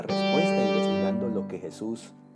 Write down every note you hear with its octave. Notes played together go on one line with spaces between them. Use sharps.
G3 G4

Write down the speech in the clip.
respuesta investigando lo que Jesús